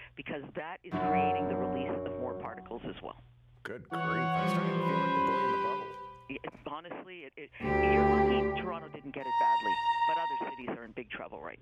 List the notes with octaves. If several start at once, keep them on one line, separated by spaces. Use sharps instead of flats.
F#2 F#3 D4 E4 F#4
E3 C#5 F#5
F3 G3 C5
G3 C#4 B4
G4
D2 G4
A#5